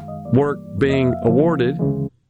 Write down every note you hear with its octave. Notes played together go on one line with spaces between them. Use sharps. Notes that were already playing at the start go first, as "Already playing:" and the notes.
Already playing: F#2 D#3 G#3 F5
D#5
G2 E3 G3 A#3 D5
F2 C3 F3 A#3
D#5
E5
F5
D2 C#3 F3 A#3
D2 C#3 E3 G#3